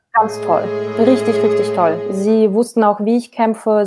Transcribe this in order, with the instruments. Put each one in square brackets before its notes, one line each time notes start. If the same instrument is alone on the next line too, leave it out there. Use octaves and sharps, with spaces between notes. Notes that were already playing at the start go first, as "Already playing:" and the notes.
[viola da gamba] A2 G#3 G#4